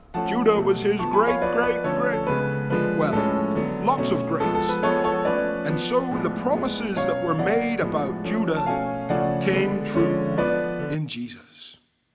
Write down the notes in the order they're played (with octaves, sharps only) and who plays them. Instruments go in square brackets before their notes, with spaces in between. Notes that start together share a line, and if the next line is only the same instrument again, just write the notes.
[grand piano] F3 A3 C#4 F#5 A5
B2 F#3 A3
F3 B3 A5 C#6
G#5 B5
C#5 F5
F3 B3 B4 D5
B4 D5
D3 F3 A3 C#4 A4 C#5
A4
C#3 G#3 B3 B4
D3 F3 G#3 B4
A2 F3 G#3 C#4 A4
D3 F#3 B3
B2 A3 C#4
F3 G#3 B3 A4
A4
B4
F3 G#3 B3 A4 C#5
A4 C#5
F3 A3 C#4 B4 D5
F3 B3
A2 F3 G#3 B3
A2 G#3 B3
B2 F#3 C#4 C#5 F5
D3 F#3 B3 D5 F#5
A2 F3 G#3 B3
F3 A3 C#4
A5
B2 A3 C#4 F5 G#5
C#3 F3 A3 C#4 D5 F#5
D3 G#3 B3
D3 G#3 C#4
F3 B3 B4 D5
D3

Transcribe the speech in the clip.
Judah was his great, great, great, well, lots of greats. And so the promises that were made about Judah came true in Jesus.